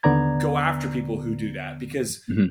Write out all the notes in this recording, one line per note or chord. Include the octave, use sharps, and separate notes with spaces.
D#2 D3 B3 D5 A#5 G#6